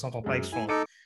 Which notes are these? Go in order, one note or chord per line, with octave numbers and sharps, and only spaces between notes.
F#2 G#3
E4 G#5
D#4 A4 D6 C#7 D7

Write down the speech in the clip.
s'entend pas avec son,